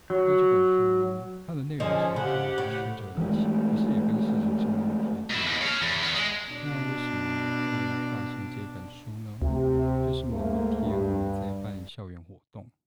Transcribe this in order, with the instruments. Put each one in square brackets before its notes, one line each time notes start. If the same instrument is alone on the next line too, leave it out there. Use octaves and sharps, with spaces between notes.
[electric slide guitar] F#3
[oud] D3 F3 D#4 [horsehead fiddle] C#4 G#4
[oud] C#3 [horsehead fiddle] G4 F#5
[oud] A2
[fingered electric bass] E3 G#3 A3
[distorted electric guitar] B2 E4
D#2
C#5 F5
E2
E2 B3
G#3
[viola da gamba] B2 D4
[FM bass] D2 [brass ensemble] C3
[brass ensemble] G#2 A3 A#3
G2